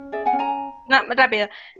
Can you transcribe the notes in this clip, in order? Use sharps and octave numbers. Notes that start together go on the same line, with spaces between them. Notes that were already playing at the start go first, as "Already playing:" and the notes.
Already playing: C#4
G#4 D5 E5
F#5 G#5
C#4
G#5 A#5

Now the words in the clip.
No, rápido.